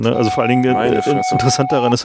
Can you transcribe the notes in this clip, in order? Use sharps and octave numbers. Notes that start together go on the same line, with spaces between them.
F#5
E5
F#5
G#5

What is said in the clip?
Ne? Also vor allen Dingen äh, interessant daran ist